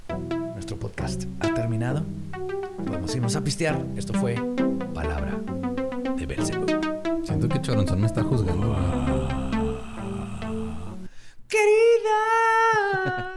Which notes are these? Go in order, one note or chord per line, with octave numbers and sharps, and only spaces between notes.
E2 B2 F#3 E4
E4
C2 C3 F#3
E4
F#2 D#3 G3
F#4
G4
F#4
A2 E3 G3
C4
D#4
A3
G3
E2 C3 E3 G3
G3
B3
A2 E3 G3 C4
B3
A3
G3
A3
G2 F#3 C4
B3
C4
B3
C4
A2 E3 G3 D#4
F#4
D#4
D#4
E4
D#2 D#3 F#3
C4
C4
D#4
E4
F#2 D#3 G3 D#4
A3
A3
B3
C4
B3
C2 B2 G3 C4
C4
A3
A2 G3
A3
A2 F#3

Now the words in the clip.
nuestro podcast ha terminado. Podemos irnos a pistear. Esto fue Palabra de Belzebub. Siento que Choronzón me está juzgando, güey. Querida,